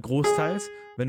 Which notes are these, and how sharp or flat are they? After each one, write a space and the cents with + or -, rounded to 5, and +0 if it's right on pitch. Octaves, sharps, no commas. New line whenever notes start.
G#4 -10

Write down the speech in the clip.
großteils, wenn